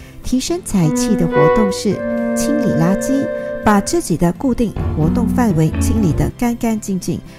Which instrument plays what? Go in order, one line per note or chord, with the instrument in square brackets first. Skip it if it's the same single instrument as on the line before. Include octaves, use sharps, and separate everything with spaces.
[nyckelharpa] B3
F#4 B4
[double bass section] A#3 [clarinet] C5 [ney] D5
[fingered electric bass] G1 E2 A#2 D3
E1 F#3 B3
D#3 E3
E2 A3 A#3 C#4
G1 A2 C#4
C#2 A#2 F3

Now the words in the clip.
提升财气的活动是清理垃圾，把自己的固定活动范围清理得干干净净，